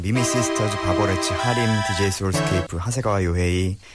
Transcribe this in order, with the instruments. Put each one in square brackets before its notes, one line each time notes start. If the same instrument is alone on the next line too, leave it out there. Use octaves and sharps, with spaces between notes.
[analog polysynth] E4 G4 D#5 C6
E5 G5 B5 G#6 A6
D3 E3 C#5 E5 G6